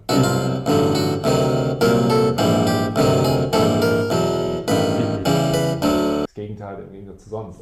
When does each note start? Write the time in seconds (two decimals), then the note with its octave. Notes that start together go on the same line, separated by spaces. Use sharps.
0.09 C2 B2 F#3 F#4
0.24 F4
0.66 A1 G2 D3 F#3
0.95 F#4
1.24 D2 C3 D#3 F#3
1.81 C2 A#2 F#3 A#4
2.10 A4
2.38 A#1 G#2 E3 G3
2.67 G4
2.96 D2 C3 D#3 F#3
3.25 G#4
3.53 A#1 G#2 E3 G3 A4
3.82 A#4
4.10 E2 B2 F#3
4.68 A1 G2 D#3 B4
5.25 E2 C#3 E3 G3
5.54 B4
5.82 D2 D3 F#3